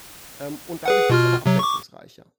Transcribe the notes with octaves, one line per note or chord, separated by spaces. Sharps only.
G#4 B4 F#5
B2 F4 F6
C3 F#3
C#6 D6